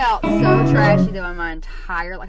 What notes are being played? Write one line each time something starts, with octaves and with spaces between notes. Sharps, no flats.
G#3 E4
C#3
F#4
B3 E4
C#3
C#5
F#3 D#5